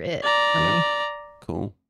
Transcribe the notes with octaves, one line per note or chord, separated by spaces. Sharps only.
D5 A#5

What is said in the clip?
it for Yeah. me. Cool.